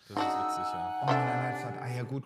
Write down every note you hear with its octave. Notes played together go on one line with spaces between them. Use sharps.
C#3 D4 D#4 F#4 F#5 G#5 E6
C3 F3 C#4 D4 A4 E5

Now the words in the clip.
Das ist witzig, ja. oh, dann hat ich gesagt, ah ja gut,